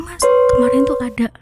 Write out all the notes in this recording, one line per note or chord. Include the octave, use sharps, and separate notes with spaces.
B4 C#5 C6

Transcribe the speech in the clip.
mas kemarin tuh ada